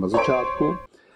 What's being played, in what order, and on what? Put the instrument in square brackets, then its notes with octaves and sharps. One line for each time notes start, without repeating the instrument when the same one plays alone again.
[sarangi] C5 [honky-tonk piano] C#5 D7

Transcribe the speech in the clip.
na začátku,